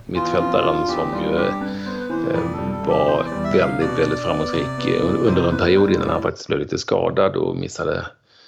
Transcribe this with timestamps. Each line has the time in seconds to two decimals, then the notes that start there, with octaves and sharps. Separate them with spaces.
0.15 E2 F4
0.40 F3
0.63 D3
0.88 E2 G4
1.12 G3 F4
1.37 D3 G4
1.61 G2 B4
1.85 B3 C5
2.00 B4
2.10 E3 C5
2.34 F2 D5
2.53 A4
2.58 G3
2.71 A4
2.83 C3
2.89 G4
3.07 E2 C5
3.25 D5
3.32 G3
3.44 E5
3.56 C3
3.62 F5
3.81 B2 D5
4.05 D4
4.29 B3
4.54 C3
4.78 B3
5.02 E3
5.27 C3 C5
5.51 B3 B4
5.75 G3 C5
5.91 C5
6.00 A2 D5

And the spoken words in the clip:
Mittfältaren som ju eh, var väldigt, väldigt framgångsrik under en period innan han faktiskt blev lite skadad och missade